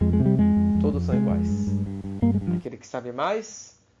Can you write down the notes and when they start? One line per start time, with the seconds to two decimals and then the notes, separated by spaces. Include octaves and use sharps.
0.01 F2 G#3
0.13 G#3
0.20 C3
0.26 G3
0.38 F2 G#3
0.56 F2
0.75 F2
0.93 F2
1.12 C3 G#3
1.30 F2
1.49 G2
1.67 G2
1.86 G2
2.04 G2
2.22 G2 A#3
2.34 G#3
2.41 G2
2.47 F3